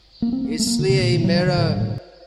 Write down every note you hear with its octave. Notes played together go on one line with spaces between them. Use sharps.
A#3
C4
A#3
A3
A#3
D3
C3
A#2
D#3
F#3
D#3
D3
A2
G2
A2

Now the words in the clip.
इसलिए मेरा